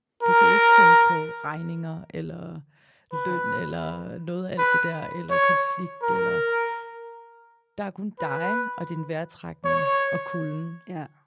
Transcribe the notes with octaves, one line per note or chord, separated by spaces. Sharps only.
A#4
B4
B4
C#5
A#4
B4
C#5